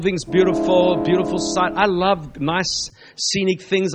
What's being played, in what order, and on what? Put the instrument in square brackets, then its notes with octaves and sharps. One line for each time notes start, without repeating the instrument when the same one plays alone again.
[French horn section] F3 G#3 D4 E4